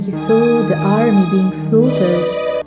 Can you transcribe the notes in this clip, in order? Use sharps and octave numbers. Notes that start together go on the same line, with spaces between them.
D#3 G#5 D#6
B4 D5 D#5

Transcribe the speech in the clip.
he saw the army being slaughtered,